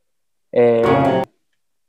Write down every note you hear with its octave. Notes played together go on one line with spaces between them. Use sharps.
F2 C#3 F#4 A#4 C#6
C3 F#3